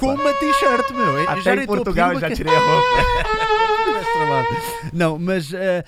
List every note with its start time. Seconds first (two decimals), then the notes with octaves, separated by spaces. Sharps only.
0.17 C#5
0.94 C#5
2.47 B4
3.25 A4
4.02 A#4